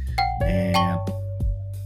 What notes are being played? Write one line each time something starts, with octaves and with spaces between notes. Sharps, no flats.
F#5 G5
G5 A5 C#6 G7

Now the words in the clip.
É,